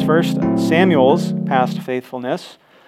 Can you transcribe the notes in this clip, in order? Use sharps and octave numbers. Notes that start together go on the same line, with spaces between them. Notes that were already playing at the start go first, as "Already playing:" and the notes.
Already playing: D3 F3 G#3 C4
A#2 F#3 A3 C4 E4
D#3 F#3 A3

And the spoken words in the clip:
First, Samuel's past faithfulness,